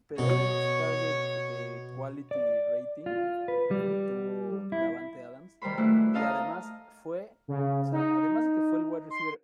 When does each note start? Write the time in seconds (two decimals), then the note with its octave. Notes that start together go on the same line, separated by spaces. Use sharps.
0.18 B2 C#5
2.31 D5
3.06 F4
3.48 B4
3.71 G3
4.72 E4
5.62 D#3 G3 A#4 C5 B5
5.77 A3 D4 E4 F#4
6.14 A4 D#5 F5 A5 A#5 D#6
7.48 C#3
7.92 D#4
9.10 C6